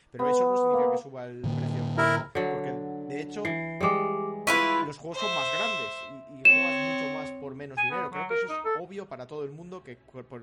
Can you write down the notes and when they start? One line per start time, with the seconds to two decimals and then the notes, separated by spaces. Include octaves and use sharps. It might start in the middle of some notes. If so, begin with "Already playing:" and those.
0.19 B3
0.73 A#3
1.44 A2 D3 A#3
1.98 E4 A#4
2.35 D3 F#3
3.45 E3 C7
3.81 G3 G#3 G4 D6
4.47 E4 F4 B4 C#6 B6 D#7
5.14 C5 E5
6.45 C4 C#5 E7
7.77 G#5
7.91 B3
8.13 F#3
8.30 A#4
8.49 D#4
8.65 A4